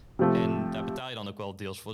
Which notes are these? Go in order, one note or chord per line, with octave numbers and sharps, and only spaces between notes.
C3 F3 A3